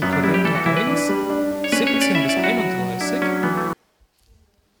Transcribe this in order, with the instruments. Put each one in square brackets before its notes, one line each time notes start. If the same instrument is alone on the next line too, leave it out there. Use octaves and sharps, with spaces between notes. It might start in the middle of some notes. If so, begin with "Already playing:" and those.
[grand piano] F#2 [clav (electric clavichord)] B3
[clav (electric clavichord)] D4
[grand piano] G3 [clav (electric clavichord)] E4
[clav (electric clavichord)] G4
[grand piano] E3 [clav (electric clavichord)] A4
[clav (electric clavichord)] F#4
[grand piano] E3 [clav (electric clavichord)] E4
[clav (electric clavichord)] B4
[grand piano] D4
G3
D4
D4
[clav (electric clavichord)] C#5
[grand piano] C#4 [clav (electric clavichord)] B4
[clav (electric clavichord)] C#5
[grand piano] C#4
[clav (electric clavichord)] D5
[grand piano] E4 [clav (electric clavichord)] E5
[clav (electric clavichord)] D5
[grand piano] F#3
[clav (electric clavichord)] F#4
[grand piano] F#3
F#3
[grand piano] D4 [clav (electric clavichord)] E4
[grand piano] F#3 [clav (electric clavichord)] C#4
[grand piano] E3 [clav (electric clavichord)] B3
[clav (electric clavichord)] A3